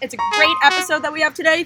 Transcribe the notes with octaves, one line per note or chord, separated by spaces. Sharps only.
A#5 C#6
G#4
C6 D#6
F#4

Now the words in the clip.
It's a great episode that we have today.